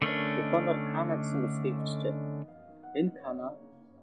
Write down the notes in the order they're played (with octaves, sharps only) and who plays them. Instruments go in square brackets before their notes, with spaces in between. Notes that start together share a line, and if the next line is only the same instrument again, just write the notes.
[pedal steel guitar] D3 A3 C#4 D4